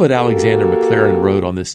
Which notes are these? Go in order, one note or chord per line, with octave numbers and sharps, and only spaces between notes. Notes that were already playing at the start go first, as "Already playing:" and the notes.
A#3 F#4 G4 A4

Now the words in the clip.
what Alexander Maclaren wrote on this